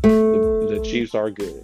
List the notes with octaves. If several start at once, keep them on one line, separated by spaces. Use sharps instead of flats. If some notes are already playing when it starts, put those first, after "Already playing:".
A3